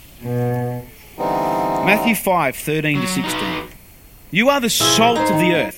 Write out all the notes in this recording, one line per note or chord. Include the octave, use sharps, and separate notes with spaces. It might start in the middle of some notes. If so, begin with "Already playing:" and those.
B2
D3 E3 G3 B3 C4 D#4
F#3
D#4 F#4 B4
B2 F3 E4 F4 G#4
D#4 G#4 C5
D#3
F4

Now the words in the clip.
Matthew 5 13 to 16. You are the salt of the earth.